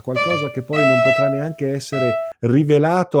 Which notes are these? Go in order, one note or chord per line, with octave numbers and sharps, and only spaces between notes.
D5
E5
E5